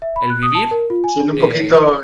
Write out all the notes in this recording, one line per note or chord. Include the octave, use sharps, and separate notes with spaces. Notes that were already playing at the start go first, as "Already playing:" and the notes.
E5
B5
F#6
D#6
A5
A#4
F4
G#5
D4
G#4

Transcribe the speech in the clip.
el vivir. Siendo un Eh, poquito